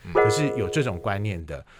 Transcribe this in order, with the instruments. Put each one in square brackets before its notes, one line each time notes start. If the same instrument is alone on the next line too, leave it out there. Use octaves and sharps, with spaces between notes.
[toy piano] F4 G#4 A#4 C5 D#5 F#5